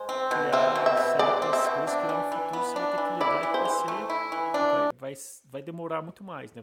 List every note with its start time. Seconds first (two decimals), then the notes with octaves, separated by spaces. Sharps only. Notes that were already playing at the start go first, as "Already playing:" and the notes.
Already playing: G#3 C5
0.09 C4
0.31 B2
0.53 C4 E5
0.75 B2
0.86 E5
0.97 B2
1.19 G#3 D5
1.42 C4
1.53 E5
1.64 B2
1.87 D4
2.09 E3
2.32 E3
2.53 B3
2.76 D4
2.98 E3
3.21 E4 D5
3.43 E3
3.54 C5
3.65 E3
3.88 A3
4.10 E4
4.32 E3
4.54 D4